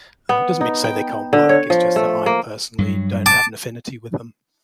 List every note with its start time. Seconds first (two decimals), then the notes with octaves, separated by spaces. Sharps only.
0.29 B3
0.61 D#4
0.84 G5
1.33 D3
1.49 C#5
1.70 F3
1.96 A3
2.26 A#3
2.78 G2 F#3
3.26 A5 D6